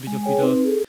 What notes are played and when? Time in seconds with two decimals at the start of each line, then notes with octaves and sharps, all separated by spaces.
0.07 G#3
0.23 G#4 C#5 G5 G#5
0.39 C4 D#4 B4
0.65 G#4 A4